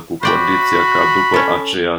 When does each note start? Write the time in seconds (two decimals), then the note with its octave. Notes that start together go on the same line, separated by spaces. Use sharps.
0.23 F#4 C5 D5 G5 B5
1.34 C#4 A4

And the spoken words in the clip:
cu condiția ca după aceea